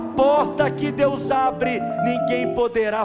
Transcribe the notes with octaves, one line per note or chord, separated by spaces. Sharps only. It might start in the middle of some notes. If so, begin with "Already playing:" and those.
Already playing: A#3 E4
D4 E4
F3 G4
C#3 G4
A#3
D4
G4
C#4 A4
D5
E3
F5
A#3
F5
E5
E3 F5
E5
C#4
F4
G4